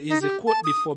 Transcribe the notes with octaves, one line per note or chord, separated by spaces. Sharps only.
D#4
G4
A5
D#6